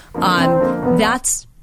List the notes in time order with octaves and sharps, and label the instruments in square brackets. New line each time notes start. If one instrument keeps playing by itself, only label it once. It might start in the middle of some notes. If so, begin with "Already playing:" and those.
[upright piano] F2 D3 F3 A#3
[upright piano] F1 [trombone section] C4
[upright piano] F2 D3 F3 A#3
[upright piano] F1 [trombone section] B3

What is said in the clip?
Um, that's